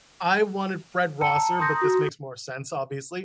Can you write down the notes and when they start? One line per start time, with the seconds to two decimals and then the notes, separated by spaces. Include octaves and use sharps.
1.21 G5 A5 A#5 E6 C#7
1.59 A#5 C6 D#6 G6 A#6
1.81 F#4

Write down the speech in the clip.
I wanted Fred Rosser, but this makes more sense, obviously.